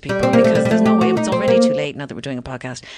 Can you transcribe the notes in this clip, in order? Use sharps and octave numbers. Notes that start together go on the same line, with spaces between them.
G3
C4
A#3
A3
G3
G3
A3
G4
F#4
D#4
C4
A#3